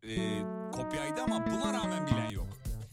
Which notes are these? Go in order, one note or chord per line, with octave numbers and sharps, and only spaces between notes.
F#3 A3
D#4
A3 E4
A3
G#3
F#3 D#4
A2